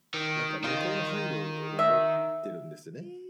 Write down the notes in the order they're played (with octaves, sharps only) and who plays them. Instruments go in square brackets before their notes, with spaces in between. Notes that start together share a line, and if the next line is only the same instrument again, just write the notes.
[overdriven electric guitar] D#3
[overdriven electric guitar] D#3 D#4 [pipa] F4
[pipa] E5